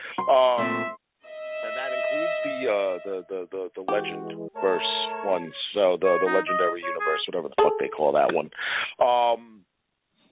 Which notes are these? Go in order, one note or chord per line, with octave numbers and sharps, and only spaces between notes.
C6
A#2 A3 C4 E5
D#5 E5
E3 G#3 F#4 G4
A3 A#4 C#5 A5
C#5
D#4
D#5
C#5
G#4
G#4 A4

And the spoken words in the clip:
um, and that includes the uh, the the the, the Legend verse ones, so the the legendary universe, whatever the fuck they call that one. Um,